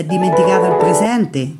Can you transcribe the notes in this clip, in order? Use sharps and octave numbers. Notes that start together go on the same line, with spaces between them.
D4 G#5
A5
A3
B4
D4 C#5
A4
A3 F#4
G#4
D4 A4